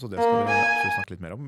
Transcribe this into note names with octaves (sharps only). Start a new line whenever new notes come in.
A#3
G#5